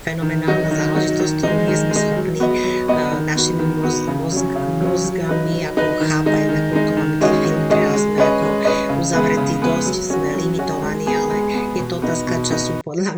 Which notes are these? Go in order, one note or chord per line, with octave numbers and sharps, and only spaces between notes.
D#3
F#3 D#4 F#4
D#3
F#3 D#4 F#4
D#3
G#3 D#4
D#3
G#3 D#4
F#3
B3 F#4 D#5
F#3
B3 F#4 D#5
D#3
B3 F#4
D#3
B3 F#4
C#3
F#3 C#4
C#3
F#3 C#4
F#3
D#4 B4
F#3
D#4 B4
D#3
G#3 D#4
D#3
G#3 D#4
D#3
G#3 C#4 F#4 D#5
D#3
G#3 C#4 F#4 D#5
G#3
C#4 B4 D#5
G#3
C#4 B4 D#5
C#3
G#3 B3 G#4 B4
C#3
G#3 B3 G#4 B4
F#3
C#4 F#4
F#3
C#4 F#4
G#3
B3 G#4
G#3
B3 G#4
B2
B3 D#4
B2
B3 D#4